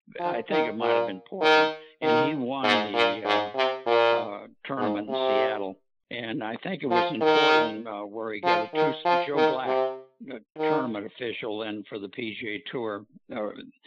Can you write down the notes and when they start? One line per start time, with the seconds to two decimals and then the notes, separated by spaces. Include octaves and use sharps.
0.20 F3
0.50 D#3
0.80 A#2
1.41 D#3
2.03 D#3
2.64 G#2
2.94 A#2
3.25 G#2
3.55 C3
3.86 A#2
4.78 G#2
5.09 C3
6.91 F3
7.21 D#3
8.44 F3
8.74 D#3
9.05 F3
9.35 D#3
9.66 C3
10.58 D#3